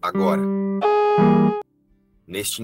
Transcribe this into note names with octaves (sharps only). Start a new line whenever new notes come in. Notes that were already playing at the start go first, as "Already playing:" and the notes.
G3
G#4
E3 G3 A#3